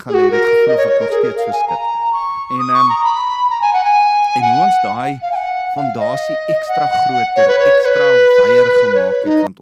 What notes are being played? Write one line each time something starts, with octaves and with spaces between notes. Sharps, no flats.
G#4
F#4
A#4
D#5
C#5
C#5
A#4
G#4
A#4
F5
G#5
A#5
C#6
D#6
C#6
A#5
B5
A#5
G#5
F#5
G#5
F#5
F5
G#5
F#5
F5
D#5
F#5
F#5
F#5
C#5
B4
C#5
C#5
B4
C#5
B4
D#4